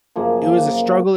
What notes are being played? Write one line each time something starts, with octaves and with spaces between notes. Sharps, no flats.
F#2 C#3 F3 A#3